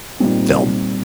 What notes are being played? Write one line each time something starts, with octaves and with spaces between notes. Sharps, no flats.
A#2 G3 C4 D#4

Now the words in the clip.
film.